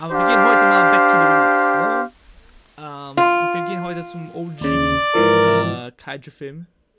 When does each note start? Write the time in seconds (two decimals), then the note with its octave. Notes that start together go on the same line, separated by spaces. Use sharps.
0.12 D4 G4 C5 F5
3.17 F4
4.61 D#2 C#3 D5
5.15 G#2 E3 F3 A#4